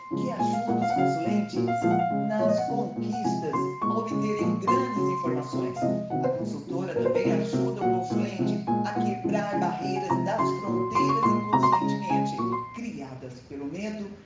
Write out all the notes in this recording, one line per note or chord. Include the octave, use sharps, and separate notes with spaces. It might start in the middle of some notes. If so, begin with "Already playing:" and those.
Already playing: C6
C#3 F3 G#3
A#2 G#3 G#5
F5
A#2 G#3 F#5
F5
F#5
C#3 F#3 F5
A#2 G#3
A#2 F#3
F5
A#2 F3 G#3 F5
F#5
F5
C#3 G#3
A#2 F3 G#3 C#5
D#5
F#5
C#3 G#3
A#2 G#3
F#5
C3 F3 G#3 G#5
C#3 F#3 C6
A#2 G#3 C#6
C#3 G#3
A#2 F3 G#3
A#2 F#3 C6
C#3 F#3
C3 F#3
C3 F#3
F5
C3 F3 G#3 D#5
C3 D#3 F#3 F#5
C5
A#2 G#3
C#3 F#3
A#2 F#3 A#4
C5
A#4
C3 F3 G#3
C3 F#3
A#2 F#3 F#5
A#2 G#3
C3 F3 G#3
A#2 G#3 G#5
A#2 G#3 F#5
C#3 F3 G#3
C#3 F3 G#3 G#5
F#5
C#3 F#3 F#5
G#5
C3 F3 G#3 A#5
C#3 F#3 C6
A#2 F#3
C#3 F#3 C6
C#6
A#2 G#3 C6
C3 F#3 A#5
C6
A#5
C#3 G#3
C#3 G#3 G#5
A#2 F#3 C#6
C6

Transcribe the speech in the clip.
que ajuda os consulentes nas conquistas a obterem grandes informações. A consultora também ajuda o consulente a quebrar barreiras das fronteiras inconscientemente criadas pelo medo,